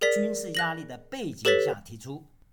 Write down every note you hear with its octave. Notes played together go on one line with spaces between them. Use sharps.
G#4 A#4 D5 B6
F#6 A#6 F#7
G4 A4 B4 C#5 A6 B6